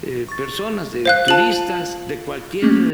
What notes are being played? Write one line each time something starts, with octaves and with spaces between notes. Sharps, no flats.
C#6 A6
C5 F5 F#6
F4 A5 F#7
A3 A#3 C#4